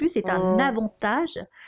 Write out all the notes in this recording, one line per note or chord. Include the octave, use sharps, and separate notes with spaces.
F#3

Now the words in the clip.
est un avantage